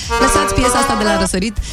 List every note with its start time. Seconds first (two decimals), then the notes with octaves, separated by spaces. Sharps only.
0.11 A#3
0.20 G3
0.34 G3
0.63 B3
0.77 C#4
1.05 E4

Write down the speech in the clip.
lăsați piesa asta de la răsărit